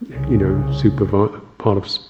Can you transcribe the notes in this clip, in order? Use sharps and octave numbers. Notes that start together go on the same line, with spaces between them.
C2 C#3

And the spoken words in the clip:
you know, supervi- part of,